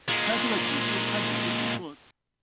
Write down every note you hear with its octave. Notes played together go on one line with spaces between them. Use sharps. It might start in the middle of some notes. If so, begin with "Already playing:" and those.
A#2 G#3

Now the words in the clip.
那这个指数看起来是不错。